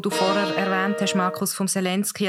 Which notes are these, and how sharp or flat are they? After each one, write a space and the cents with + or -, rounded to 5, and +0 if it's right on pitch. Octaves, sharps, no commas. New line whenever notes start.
A#3 +0 D#4 +0